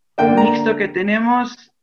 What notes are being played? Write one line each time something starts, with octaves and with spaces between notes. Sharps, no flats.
D3 A#3 D4 G5
A#5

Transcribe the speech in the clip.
mixto que tenemos